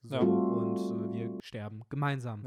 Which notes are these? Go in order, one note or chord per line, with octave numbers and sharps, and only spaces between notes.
G3 A3 C4 F4 F#4 A4